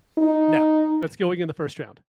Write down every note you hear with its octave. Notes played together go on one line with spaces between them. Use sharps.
D#4